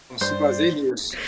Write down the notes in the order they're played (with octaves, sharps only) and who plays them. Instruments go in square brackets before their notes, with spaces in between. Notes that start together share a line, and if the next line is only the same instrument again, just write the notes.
[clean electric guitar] G2 [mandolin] C5 [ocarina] D5